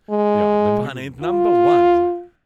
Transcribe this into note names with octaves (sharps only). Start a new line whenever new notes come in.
G#3
F4